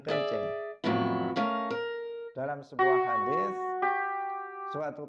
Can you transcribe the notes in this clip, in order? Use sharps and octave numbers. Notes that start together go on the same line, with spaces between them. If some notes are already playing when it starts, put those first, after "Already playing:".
G#4 D5 E5
F2 A2 D#3 F#3 B3 E4
A3 C#4 A#4 F5
A#4
F#4
G4